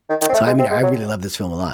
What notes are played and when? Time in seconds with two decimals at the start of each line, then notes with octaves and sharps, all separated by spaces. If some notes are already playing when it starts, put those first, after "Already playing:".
0.09 D#3
0.21 D#3
0.29 C4
0.34 A3
0.46 G#3
0.59 C4
0.70 G#3
0.83 F#3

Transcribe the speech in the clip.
so I mean, I really love this film a lot.